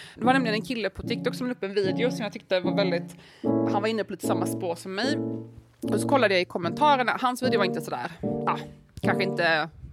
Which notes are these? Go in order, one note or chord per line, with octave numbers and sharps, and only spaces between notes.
D3 F3 C#4
D3 F3 C#4
D3 F3 C#4
D3 F3 C#4
A#2 A3 C#4 E4
A#2 A3 C#4 E4
A#2 A3 C#4 E4
A#2 A3 C#4 E4
D3 G3 A#3
D3 G3 A#3
D3 G3 A#3
D3 G3 A#3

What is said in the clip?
Det var nämligen en kille på TikTok som la upp en video som jag tyckte var väldigt, han var inne på lite samma spår som mig. Och så kollade jag i kommentarerna, hans video var inte sådär, ah, kanske inte,